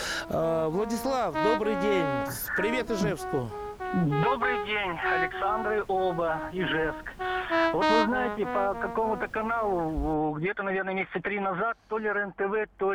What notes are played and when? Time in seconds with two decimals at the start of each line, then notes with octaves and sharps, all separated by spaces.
0.10 E4
0.41 A#3
0.72 A#3
1.34 D#4
1.64 C#4
2.58 D#4
2.88 E4
3.18 F#4
3.50 G#4
3.80 F#4
4.11 G#4
4.42 G#4
5.03 F#4
5.34 F#4
5.96 F#4
6.27 D#4
6.57 D#4
7.20 F#4
7.50 E4
7.81 D#4
8.12 G#3
8.44 B3
8.73 A#3
9.04 B3
9.35 A#3